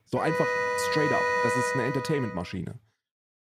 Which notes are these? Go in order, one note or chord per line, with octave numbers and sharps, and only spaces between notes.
B4 D#5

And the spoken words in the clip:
So einfach straight up. Das ist eine Entertainment-Maschine.